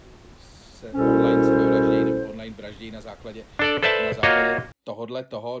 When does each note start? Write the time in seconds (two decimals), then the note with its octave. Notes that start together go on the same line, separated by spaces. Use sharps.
0.94 C2 B2 C#4 E4 A4 C5
3.59 D4 A4 D5
3.83 A4 B4 C5 D5 E5 A5
4.23 A#3 F4 F#4 C#5 D#5